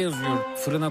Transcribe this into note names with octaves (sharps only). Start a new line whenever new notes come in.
B4
C4 C5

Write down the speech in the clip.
yazıyor fırına